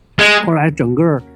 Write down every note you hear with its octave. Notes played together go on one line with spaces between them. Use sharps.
G#3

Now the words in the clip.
后来整个